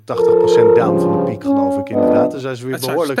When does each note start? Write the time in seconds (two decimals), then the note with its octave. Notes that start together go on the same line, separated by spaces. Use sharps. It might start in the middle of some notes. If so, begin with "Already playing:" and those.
0.15 F3 A4 A#4
0.79 G2 C#3 F3
1.44 C#4
1.93 F2 B3 D4 D#5